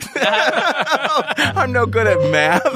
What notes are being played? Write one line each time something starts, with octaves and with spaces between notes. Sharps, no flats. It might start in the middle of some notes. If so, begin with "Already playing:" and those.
D#5
G2
C5